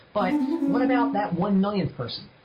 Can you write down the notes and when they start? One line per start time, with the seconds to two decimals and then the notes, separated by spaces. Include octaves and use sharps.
0.20 B3
0.30 D4
0.40 C4
0.50 E4
0.60 C#4